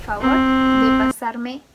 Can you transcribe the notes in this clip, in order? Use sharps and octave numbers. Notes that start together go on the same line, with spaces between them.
C4